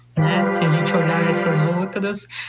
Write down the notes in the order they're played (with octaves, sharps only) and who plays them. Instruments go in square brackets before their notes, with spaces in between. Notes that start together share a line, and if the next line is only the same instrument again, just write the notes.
[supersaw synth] F3 G3 G4 B4 F5 B6